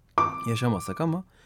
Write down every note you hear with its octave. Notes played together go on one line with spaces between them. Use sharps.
D6